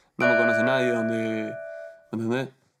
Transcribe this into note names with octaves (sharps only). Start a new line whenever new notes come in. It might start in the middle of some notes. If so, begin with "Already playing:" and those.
D5 E5 F#6 D7